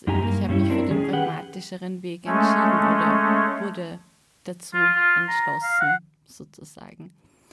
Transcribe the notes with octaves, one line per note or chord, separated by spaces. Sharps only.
F#2 D#4 G4 G#5 A#5
G2 A#3
G2 G3 C#4 E4
C4 D4 E4 A#4
D#3 C#4 G#4
G4 G#4 B4 F#5 G5
G#3 A3 C#4
F4
F4
A#5
F5
F#5